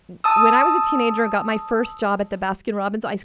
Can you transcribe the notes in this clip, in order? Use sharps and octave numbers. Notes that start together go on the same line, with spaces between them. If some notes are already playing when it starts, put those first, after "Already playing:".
A5 D#6 E6